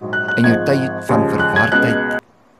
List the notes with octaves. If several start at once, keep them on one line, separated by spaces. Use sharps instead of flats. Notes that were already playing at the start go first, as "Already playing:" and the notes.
Already playing: A#1 G#2 F#3
F#6
F#6
G#1 G#2 F3 G#3 G#6
D#2 C#3 F3 G#3
F#6
G#6
C#2 B2 G#3 F#6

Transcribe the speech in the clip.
in jou tyd van verwardheid,